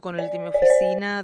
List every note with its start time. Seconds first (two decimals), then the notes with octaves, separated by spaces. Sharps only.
0.18 D5
0.54 D5
0.62 C5
0.70 D5